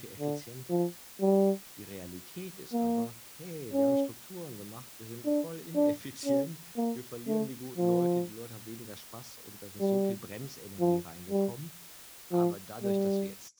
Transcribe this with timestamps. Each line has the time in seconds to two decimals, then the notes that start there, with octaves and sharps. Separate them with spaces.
0.20 D3
0.70 F3
1.21 G3
2.73 A#3
3.73 C#4
5.25 D4
5.75 D4
6.25 C#4
6.76 A#3
7.27 A3
7.77 F3
9.80 G3
10.80 F3
11.30 G3
12.32 F3
12.83 G3